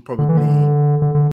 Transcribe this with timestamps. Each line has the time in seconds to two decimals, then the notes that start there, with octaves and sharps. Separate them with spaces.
0.19 D3
0.29 E3
0.37 D3
1.02 D3
1.15 D3